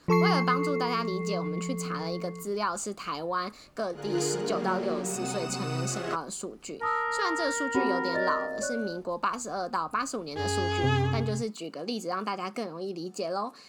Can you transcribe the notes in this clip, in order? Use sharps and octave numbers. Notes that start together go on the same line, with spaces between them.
F3 A4 C#6 C7
D3 F4 G#4 A#4 F#6
F#3 G3 A#3
C3 F#5 D#6 E7
F4 G#4 C#5 D#5 E5 F#5
A#4 A5 D#6 E6
C4 F#4 G4 B5
D5 D#5 A6
C#5 D5 F#6
F#2 G#4
C3